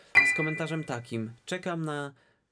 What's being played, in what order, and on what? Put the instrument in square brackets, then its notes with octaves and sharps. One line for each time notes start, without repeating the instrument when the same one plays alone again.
[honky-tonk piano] B6 D7